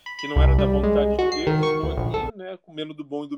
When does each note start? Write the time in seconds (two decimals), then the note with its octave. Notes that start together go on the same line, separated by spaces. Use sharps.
0.06 B5
0.19 B5
0.36 C2
0.58 G3
0.83 G#3
1.19 F#4
1.32 C7
1.47 D#3
1.63 C#6
1.83 D2
1.97 A#1
2.14 A4